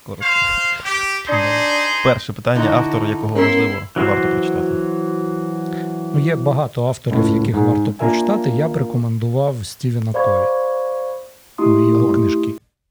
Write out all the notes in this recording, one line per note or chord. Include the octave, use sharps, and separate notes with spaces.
C5 F5
G4
D4 D#4 G#4 C5
D3 D#4 E4 F#4
B3 C#4 E4 A#4 C6
E3 F#3 F#4 C5
C#2 A2
G#2
A#3 D4 F4 A#4 E5 G#5
C5 D5 F5 B5 C#6 G#6
A3 E4 G4 C6 D#6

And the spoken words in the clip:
коротко. Добре. Перше питання, автор, якого важливо і варто прочитати. Ну, Є багато авторів, яких варто прочитати. Я б рекомендував Стівена Кові. Ну, і його ага. книжки.